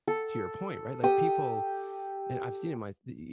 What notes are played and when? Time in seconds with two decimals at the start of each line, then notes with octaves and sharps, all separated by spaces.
0.08 A4
1.03 G4 D#6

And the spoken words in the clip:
to your point right? Like people and I've seen it my